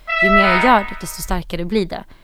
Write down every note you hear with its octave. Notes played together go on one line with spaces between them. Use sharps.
E5
G#3 B3 D#4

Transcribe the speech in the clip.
ju mer jag gör det, desto starkare blir det.